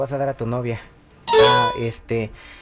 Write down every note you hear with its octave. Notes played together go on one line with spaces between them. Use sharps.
A#5
A4
C#5
B4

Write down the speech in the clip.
vas a dar a tu novia. Ah, este,